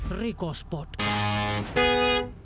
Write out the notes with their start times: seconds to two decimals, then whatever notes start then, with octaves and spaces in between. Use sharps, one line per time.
0.99 G#2 G#4
1.77 B3 G#4